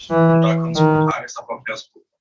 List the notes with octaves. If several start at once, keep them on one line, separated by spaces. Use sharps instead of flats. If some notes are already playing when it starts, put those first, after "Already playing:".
E3
D#3